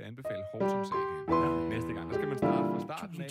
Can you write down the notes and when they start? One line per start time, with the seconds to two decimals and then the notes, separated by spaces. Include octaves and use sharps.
0.25 D#5
0.60 G3 G4
0.92 G4 C6
1.28 E2 E4 B4 C6
2.12 G#3 G4
2.42 A#2 D3 E3 G3 E4 F4